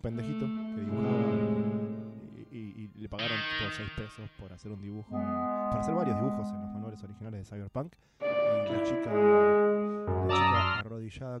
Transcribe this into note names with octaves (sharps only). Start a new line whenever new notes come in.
A3
A2 C3 G#3
D#3
G#3 B3
D5
E4
G#3
F#2
D5 A5 A#5 D#6 E6
C6 F6